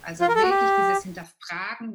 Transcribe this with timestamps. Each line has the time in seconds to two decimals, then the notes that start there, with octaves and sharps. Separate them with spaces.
0.21 F4
0.28 A#4
0.35 A4
0.43 F#4
0.50 G4